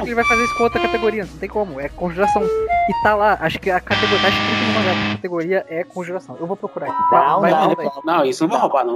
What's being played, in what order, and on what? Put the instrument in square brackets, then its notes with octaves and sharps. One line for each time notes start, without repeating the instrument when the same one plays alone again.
[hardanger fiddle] D6
F4
[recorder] G#5
A4
F5
A#5
[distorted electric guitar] G#2 G4
[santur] G5 A#5 B5 E6